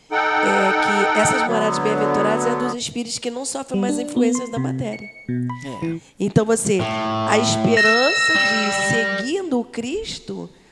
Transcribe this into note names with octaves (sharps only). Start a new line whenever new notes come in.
D#4 A4 F#5 G5
D3 F#3 B3
G3
D4
B3
C6
C3
C#7
B2
B5
E3
A2
E6 A#6
G3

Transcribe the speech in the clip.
É que essas moradas bem-aventuradas é dos espíritos que não sofrem mais influências da matéria. É. Então você, a esperança de seguindo o Cristo